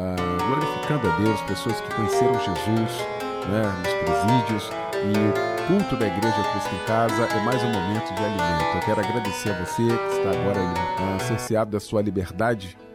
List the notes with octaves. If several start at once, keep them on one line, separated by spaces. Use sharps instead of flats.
D3
F#3
B3
D3
A#4
C#4
F#4
G#3
G4
A#3
D4
F3
B2
G#3
C4
B2
D4
G3
A#3
D#3
A2
E3
G3
A2
F4
A3
C4
E3
D4
G#3
B3
D#3
E4
G#3
B3
D#3
E3
A3
D4
E3
D#3
F#3
B3
D#3
D#4
G3
B3
B2
D4
F#3
A3
B2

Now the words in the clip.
glorificando a Deus, pessoas que conheceram Jesus, né? Nos presídios e o culto da Igreja Cristo em Casa é mais um momento de alimento. Eu quero agradecer a você que está agora aí, uh, cerceado da sua liberdade